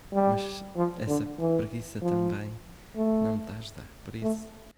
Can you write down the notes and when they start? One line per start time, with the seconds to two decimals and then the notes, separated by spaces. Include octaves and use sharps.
0.12 G3
0.76 F3
1.07 D3
1.39 E3
2.01 F3
2.96 A3
4.22 A3